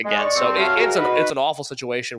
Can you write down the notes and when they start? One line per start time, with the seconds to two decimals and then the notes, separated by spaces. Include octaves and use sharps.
0.04 G#3
0.19 D5 C#6
0.36 G2 C4
0.57 F#4 A4 C#5 E5 F5
0.76 F#4 G#4 A#4
0.97 D#4 F#4 B4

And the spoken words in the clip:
again. So it, it's an it's an awful situation.